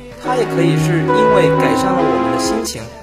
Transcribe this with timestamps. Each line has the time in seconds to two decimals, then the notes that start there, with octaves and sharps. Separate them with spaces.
0.24 D#3 C#4 F#4
1.09 B4
1.57 C4
1.98 E4 F4 G#4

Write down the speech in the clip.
它也可以是因为改善了我们的心情，